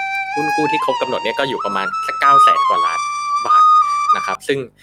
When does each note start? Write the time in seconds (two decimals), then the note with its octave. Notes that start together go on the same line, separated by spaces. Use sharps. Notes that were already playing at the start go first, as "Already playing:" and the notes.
Already playing: G5
0.32 G#5
0.64 A5
0.79 C6
0.87 B5
0.96 A#5
1.59 E6
1.85 F6
1.91 E6
2.23 D#6
2.54 C#6
2.64 C6
2.73 C#6
2.86 D6
3.49 D#6
3.81 D6
4.08 D#6
4.12 D6